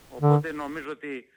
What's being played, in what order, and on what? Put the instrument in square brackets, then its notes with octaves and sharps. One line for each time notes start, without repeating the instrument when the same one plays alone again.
[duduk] D3